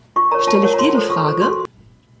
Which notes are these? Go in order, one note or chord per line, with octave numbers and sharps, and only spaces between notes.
F4 C#6
A#4 C#5 A#5
F4 A5
A#4 C#5 F#5
A#5
F4 C6
A4 C5
F4 C#6
A4 C5
F#4 C6